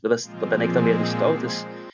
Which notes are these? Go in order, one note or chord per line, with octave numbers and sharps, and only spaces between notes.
A#2 F3 G#3 C4 F4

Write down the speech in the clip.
Dat, is, dat ben ik dan weer die stout is.